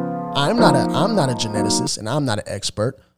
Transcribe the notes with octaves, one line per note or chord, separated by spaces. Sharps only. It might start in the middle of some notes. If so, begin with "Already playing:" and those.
Already playing: C#3 F3 B3 F4
F3 A#3 D#4
F#3 A#3 D#4